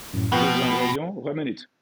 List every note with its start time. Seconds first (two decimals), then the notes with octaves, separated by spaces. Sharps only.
0.13 F#2 A2
0.32 B2 F3 B3 F#5 G5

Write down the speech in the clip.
deux ingrédients, rum and it.